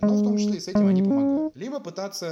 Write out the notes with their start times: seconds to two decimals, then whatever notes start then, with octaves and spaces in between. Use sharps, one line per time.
0.03 G#3
0.75 G#3
0.83 G3
0.92 F#3
1.00 G3
1.10 C#4
1.37 D#4